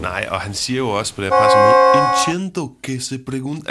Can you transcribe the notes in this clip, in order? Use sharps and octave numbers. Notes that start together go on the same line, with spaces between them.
C#4 C5 F#5